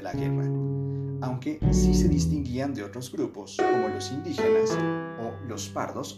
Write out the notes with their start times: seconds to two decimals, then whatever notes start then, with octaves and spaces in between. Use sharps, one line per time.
0.14 C#3
1.62 A#1 D3 F3 F#3
2.03 E2
3.59 F#4
4.38 A3
4.70 E3